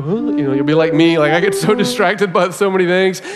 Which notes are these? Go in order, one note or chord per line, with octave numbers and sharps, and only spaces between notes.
D4
D4
B4
E4
G5
G4
B3